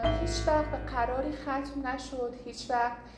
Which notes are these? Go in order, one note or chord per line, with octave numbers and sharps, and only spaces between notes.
A1 G#2 E5 G7